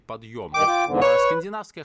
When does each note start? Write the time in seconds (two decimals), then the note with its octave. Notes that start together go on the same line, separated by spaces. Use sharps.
0.54 G2 D#3 G5 D6
0.67 F4 G5
0.85 E2 G#2 D3
1.01 B4 C#5